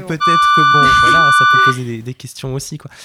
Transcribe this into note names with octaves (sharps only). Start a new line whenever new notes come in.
D6 F#6